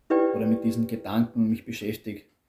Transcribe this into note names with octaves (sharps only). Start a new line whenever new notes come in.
E4 G4 B4 D5 G5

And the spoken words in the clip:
oder mit diesen Gedanken mich beschäftige,